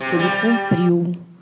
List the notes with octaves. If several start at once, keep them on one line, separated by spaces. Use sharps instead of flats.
C3
A#2
G3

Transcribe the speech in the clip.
que ele cumpriu